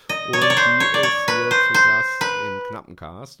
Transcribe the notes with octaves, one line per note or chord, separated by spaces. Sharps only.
D#5
C#5
D5
C#5
C5
C#5
D5
C#5
B4
C5
C5
B4